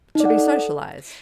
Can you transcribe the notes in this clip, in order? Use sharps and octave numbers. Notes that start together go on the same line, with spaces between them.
D#4 A4 D5 F#5